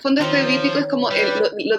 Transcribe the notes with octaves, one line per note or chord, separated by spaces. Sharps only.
D#3 F3 C4 C#5 C#6
G3 B4